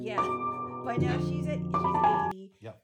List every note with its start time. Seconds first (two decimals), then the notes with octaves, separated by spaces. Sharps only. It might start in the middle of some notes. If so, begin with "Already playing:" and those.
Already playing: B2 B3
0.18 D6
0.97 F2 D3 F3
1.74 D6
1.84 B5
1.94 A5
2.04 G#5
2.13 A5